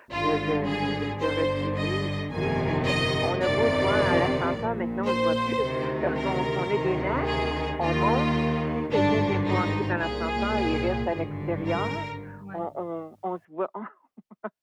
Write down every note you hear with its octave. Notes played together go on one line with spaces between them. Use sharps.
G#1 G2 D3 F4
G#4
G1 G2 D3 C5
D#5
G1 F2 C3 D#3 G#5
D#5
G1 F2 C3 D#3 D5
A#1
A#2
C5
D2 C3 D#3
A#4
D2 C3 D#3
G#4
D#2 D#3 F4
G#1 G2 D3 D4
D#4
C2 G#4
A#2
G#1 G2 D3
A#4